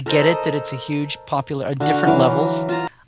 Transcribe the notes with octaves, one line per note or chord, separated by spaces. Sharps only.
A4 A#4 C5 D#5
D3 F#4 F5
E3 F#3 F5 D6
F4 A5 A#5